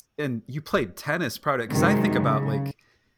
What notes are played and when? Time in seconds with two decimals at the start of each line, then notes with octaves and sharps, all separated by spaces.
1.70 F#2 C3 D#3 F#3 G#3
2.17 C#3